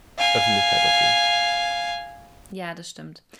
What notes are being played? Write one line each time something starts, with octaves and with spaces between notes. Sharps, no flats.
F5 G#5